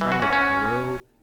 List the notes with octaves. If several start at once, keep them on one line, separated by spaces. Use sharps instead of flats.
E3
F#4
C#4
C#4